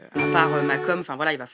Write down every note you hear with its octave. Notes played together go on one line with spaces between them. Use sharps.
D3 F#4 A4 D7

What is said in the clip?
à part, heu, ma com, enfin voilà,